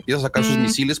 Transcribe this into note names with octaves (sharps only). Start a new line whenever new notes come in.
A3